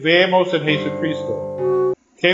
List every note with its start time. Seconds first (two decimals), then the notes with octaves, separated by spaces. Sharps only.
0.67 G2 D3 C5
1.58 C#3 F#4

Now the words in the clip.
vemos en Jesucristo? ¿Qué